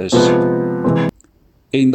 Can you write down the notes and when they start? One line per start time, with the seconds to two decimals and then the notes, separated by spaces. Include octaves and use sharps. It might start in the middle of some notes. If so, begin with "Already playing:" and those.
0.12 C3 F3 G#3 B3
0.84 C3 E3 G#3 C4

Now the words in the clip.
is en